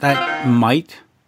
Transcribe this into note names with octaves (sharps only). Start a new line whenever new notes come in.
F4
C4
F4
D#3